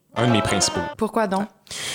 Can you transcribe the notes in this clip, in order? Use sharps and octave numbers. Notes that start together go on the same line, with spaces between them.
D4 F4 G4
A3 C#4 E4 E5
F#3 G3 C4 F4
D#4
D4